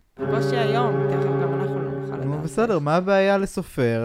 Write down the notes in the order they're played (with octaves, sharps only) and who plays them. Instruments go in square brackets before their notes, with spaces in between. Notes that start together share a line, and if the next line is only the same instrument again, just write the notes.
[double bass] C#3 G3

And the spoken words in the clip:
בקושי היום, תכף גם אנחנו לא נוכל לדעת. נו, בסדר, מה הבעיה לסופר?